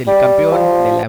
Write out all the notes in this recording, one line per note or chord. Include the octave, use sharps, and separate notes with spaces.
G3
F3